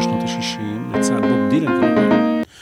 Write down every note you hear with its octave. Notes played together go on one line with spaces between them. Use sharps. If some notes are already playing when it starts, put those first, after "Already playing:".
Already playing: F3 A#3
G#3 C4
G#3 C4
C4 F4
A#3 D#4
G#3 C4
A#3 D#4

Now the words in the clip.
שנות ה-60, לצד בוב דילן כמובן.